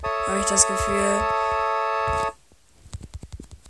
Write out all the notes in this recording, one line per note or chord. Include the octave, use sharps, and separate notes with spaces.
A4 C#5 E5 A5 D#6